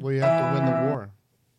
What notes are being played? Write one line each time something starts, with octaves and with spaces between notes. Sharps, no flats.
E3 E5
E3
C3